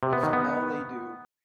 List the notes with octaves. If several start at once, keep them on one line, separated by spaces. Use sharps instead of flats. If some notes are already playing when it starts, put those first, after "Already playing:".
C3
B3
D#3
B3